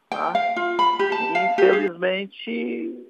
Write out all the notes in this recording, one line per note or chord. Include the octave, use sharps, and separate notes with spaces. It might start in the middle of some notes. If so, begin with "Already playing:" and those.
G5
F5
F4
B5
G4
A5
F5
G4
G#4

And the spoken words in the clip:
Tá? Infelizmente,